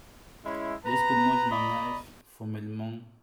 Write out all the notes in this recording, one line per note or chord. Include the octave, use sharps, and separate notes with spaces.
G#3 C#4 E4
B4 A#5
D5 D#5 A#5 B5